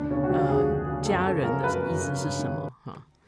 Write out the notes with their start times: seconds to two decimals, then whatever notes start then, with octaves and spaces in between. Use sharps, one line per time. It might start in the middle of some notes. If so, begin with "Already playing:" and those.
Already playing: D2 B2 D4
0.10 C#3 C#4
0.24 F#4
0.29 F3 G4
0.49 D2 G#4
0.68 D2
0.87 C#3
1.05 F#2 A4
1.25 C#3 A4
1.44 F3 A#4
1.64 F#2 B4
1.83 F#2
2.02 C#3
2.20 G2
2.39 D#3